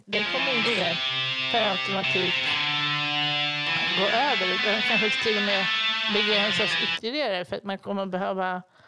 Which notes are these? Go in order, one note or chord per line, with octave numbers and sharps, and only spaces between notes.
G#3
F3
E3
D3
C3
C3
C3
D3
E3
F3
G#3
A3
B3
B3
C4
B3
G#3
A3
G#3
F3
F3
E3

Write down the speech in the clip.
Den kommer ju inte mm. per automatik gå över, utan kanske till och med begränsas ytterligare för att man kommer behöva